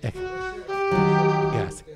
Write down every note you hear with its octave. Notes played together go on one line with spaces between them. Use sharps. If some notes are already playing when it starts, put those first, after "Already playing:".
F#4
G4
D#3 F#3